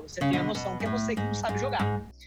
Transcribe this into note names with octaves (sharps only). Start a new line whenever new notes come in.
C#3
B2 D3
B2
G#2
A2
G#2
G#2
G#2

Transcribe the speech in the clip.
você tem a noção que é você que não sabe jogar.